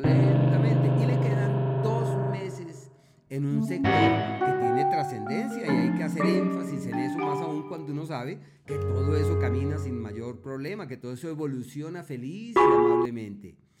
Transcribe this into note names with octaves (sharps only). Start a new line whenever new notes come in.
C3 D#3
A3
C#4
G#2 F#4 G4
E4
F#4
G5
A3
A#4
F3 G#3 A3 C4 D4 D#4
F#3 C#4 D#4 G4 G#4 D#5
D4 G5
G4 F#5 G#5 B5
F#2 G#4
F4 F#4 G#4 G#5 B5 C#6